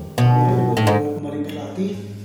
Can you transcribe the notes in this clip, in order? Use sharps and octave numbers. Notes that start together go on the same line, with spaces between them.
B2
A2
G#2